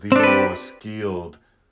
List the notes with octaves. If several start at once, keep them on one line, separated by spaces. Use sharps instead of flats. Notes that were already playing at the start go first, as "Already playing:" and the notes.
C4 D4 G4 A4 B4